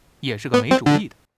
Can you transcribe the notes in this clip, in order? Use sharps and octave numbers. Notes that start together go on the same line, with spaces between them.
B3
C4
D3